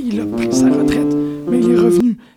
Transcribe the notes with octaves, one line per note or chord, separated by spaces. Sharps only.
G#2
A#2
C3
D3
F3
F3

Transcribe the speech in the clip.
il a pris sa retraite, mais il est revenu